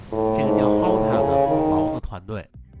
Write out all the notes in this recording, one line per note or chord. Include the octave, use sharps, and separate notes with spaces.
A2
G#2
A2
C#3
D#3